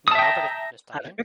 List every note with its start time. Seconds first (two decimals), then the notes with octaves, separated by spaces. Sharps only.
0.08 D#6
0.11 A5
0.15 E5
0.19 G5
0.23 A#5